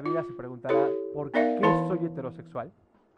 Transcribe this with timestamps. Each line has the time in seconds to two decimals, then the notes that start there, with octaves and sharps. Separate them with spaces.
0.06 F4
0.69 E4 G4 A4 C#5
1.34 B3 D#4 A#4 D5 E5 F5
1.63 E3 E4 B4 F5 A5 B5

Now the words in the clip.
vida se preguntará, ¿por qué soy heterosexual?